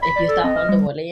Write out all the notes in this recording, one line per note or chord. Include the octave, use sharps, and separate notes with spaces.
B5
D5
A4
C4 D#5
F6
G3